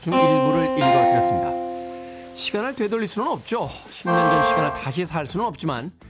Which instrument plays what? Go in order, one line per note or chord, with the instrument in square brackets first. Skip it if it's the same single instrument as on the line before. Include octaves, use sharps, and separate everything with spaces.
[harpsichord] C4
[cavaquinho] F4 G5 A#5
[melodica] A3 A#3 C5 G5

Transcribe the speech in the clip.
중 일부를 읽어드렸습니다. 시간을 되돌릴 수는 없죠. 10년 전 시간을 다시 살 수는 없지만,